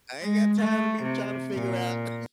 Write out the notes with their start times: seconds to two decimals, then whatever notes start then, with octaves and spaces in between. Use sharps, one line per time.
0.22 G#3
0.61 A3
1.02 C3
1.53 A#2